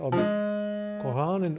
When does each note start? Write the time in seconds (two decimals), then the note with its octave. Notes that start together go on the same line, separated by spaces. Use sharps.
0.12 F3
0.17 G#3